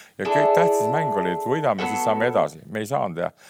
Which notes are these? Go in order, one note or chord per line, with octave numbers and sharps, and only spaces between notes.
D4 E4 G#4 A4
F#3 B3 A4 F#5